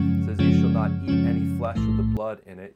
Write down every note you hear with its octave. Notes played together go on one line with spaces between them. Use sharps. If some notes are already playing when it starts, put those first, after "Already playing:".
Already playing: F#2 C#3 F3 G#3 C#4
F#2 C#3 F3 G#3 C#4
F#2 C#3 F3 G#3 C#4
B1 A2 E3 A3